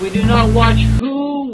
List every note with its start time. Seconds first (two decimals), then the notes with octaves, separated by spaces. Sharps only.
0.15 G3
0.23 A#1 A#2 A3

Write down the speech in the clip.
we do not watch who